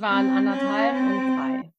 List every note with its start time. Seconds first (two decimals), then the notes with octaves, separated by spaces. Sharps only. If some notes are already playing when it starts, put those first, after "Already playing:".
0.08 C4
0.51 C#4
0.93 C4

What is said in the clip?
waren anderthalb und drei.